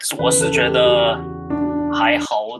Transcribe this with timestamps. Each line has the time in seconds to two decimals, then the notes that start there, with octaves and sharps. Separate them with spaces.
0.19 E2 C#3 E3 B4
0.40 A4
0.54 A4
0.63 G4
0.84 F#4
1.50 D4